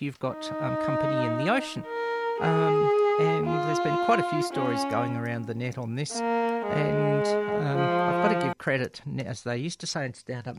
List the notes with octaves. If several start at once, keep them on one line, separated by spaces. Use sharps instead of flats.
D#4
A#4
G#4
F4
C#4
A#3
G#3
F3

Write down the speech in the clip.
You've got um, company in the ocean. Um, and there's been quite a few stories going around the net on this. And um, I've got to give credit, as they used to say in stand up,